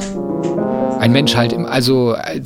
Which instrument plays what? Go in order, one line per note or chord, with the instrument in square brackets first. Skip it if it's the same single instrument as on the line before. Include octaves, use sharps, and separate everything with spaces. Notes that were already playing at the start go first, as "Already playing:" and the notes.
Already playing: [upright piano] G3
[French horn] C#3 [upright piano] F3
[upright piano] E3
F3
[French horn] C3 [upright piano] G#3
[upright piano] A#3
C4
[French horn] A#2 [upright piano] A#3